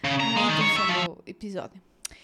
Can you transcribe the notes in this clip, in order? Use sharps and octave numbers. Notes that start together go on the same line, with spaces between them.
C#3
A#5
G#3
D#3
C#5
E5
F3